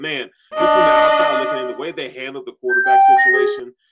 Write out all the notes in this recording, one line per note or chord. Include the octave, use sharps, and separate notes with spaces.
D4 D#5
G6
G5
A#6
G#4